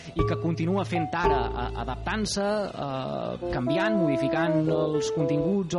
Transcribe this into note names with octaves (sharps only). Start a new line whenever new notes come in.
A2 G#4
F#5
A1 G4 G#4 A5
F3
E4
D#4
E2
A4
E3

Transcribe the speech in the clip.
i que continua fent ara, adaptant-se uh, canviant, modificant els continguts